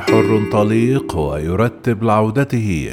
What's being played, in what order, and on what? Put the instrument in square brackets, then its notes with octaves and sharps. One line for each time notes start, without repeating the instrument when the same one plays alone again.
[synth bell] F3 D4 E4 G4 C#6 C7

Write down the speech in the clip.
حر طليق ويرتب لعودته